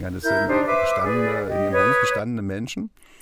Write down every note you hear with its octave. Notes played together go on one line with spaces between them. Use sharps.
E4 A#4 G6
D4 D#4 G4 C5
B4 C5 E5 D6
G#4 B4 D5
G4 D#5
B4 C#5 D#6